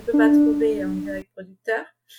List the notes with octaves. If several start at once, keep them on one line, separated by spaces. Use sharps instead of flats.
D4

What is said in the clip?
peux pas trouver en direct producteur.